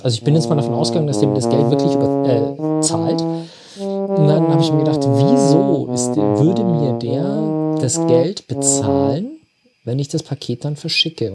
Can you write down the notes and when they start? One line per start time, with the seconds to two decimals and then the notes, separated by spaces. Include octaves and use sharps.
0.22 A#2
1.11 G#2
1.41 A#2
1.70 C#3
2.59 D#3
2.89 E3
3.78 G3
4.08 G3
4.37 E3
4.67 D#3
4.97 C#3
5.87 B2
6.16 G#2
6.45 A#2
7.05 C#3
7.35 D#3
7.94 E3
8.53 C#3
8.84 C#3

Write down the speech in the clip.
Also ich bin jetzt mal davon ausgegangen, dass der mir das Geld wirklich über, äh, zahlt. Und dann habe ich mir gedacht, wieso ist, würde mir der das Geld bezahlen, wenn ich das Paket dann verschicke?